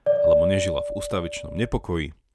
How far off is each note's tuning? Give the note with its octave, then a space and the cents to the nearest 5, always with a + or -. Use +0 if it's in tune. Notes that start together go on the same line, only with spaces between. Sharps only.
D5 -10